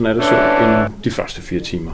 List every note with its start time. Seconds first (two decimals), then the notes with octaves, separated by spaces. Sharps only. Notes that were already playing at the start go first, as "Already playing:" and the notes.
0.18 D3 E3 A3 C#4 D4